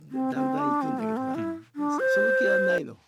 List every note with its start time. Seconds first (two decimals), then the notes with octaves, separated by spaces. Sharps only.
0.11 C4
0.35 C4
0.58 D4
0.82 C4
0.99 A3
1.17 C4
1.35 E4
1.76 D4
1.99 C5